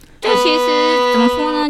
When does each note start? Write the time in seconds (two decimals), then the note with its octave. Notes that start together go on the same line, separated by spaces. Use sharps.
0.23 B3